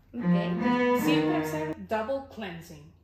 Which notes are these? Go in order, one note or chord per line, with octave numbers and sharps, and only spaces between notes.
F3
B3
D#3